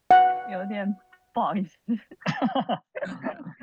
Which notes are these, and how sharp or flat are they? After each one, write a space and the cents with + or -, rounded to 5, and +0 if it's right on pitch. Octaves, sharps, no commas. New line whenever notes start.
F#5 -5